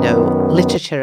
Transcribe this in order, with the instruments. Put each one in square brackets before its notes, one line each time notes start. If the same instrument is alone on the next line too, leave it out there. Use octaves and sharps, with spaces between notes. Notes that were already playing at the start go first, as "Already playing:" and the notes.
Already playing: [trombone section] F#2 D#3 B3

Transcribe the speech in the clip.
know, literature